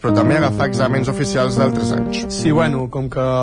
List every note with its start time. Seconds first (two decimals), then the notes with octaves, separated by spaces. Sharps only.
0.08 G#2 D#4
0.25 E3
0.41 G#2
0.58 G3
0.74 A#2
0.90 G3
1.07 G3
1.24 G3
1.40 G3
1.56 A#2 A#3
1.73 A#2
1.89 G3
2.06 G3
2.23 G3
2.39 A#2
2.55 A#3